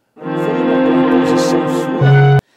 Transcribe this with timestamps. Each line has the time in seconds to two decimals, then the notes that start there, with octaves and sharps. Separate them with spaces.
0.22 D#3 F3 C4
2.01 C#3 F#5